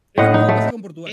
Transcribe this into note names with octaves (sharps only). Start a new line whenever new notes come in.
A2 D#5 F#5
D#4
A3